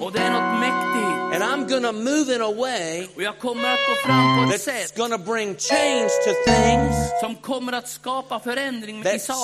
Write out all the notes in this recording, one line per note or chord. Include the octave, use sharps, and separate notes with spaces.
F#3 B3 E4 F#4 F#5 C6
C#5
C3 C6
B4 C#5 E5 G#5 A6
D2 A#3 F5 F#5 A#5 A6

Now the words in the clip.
Och det är något mäktigt. And I'm going to move in a way Och jag kommer att gå fram på ett sätt. that's going to bring change to things som kommer att skapa förändring i that